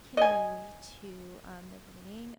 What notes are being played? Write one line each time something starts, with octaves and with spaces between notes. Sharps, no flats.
D#5 G#5